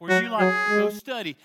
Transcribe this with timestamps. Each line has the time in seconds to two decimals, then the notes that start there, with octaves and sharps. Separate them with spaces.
0.08 F#3 F#4
0.39 F#3 G#4
0.69 G#3